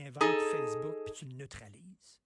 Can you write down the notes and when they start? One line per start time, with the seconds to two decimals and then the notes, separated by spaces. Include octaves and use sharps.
0.21 D#4 G#4 A4